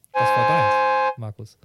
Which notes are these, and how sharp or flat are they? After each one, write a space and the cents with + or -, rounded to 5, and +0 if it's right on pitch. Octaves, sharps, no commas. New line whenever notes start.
C5 +0 G#5 +10